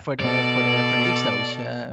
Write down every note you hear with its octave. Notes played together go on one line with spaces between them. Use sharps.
B2 A4 D5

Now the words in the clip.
voor de, voor de, voor de X-doos eh,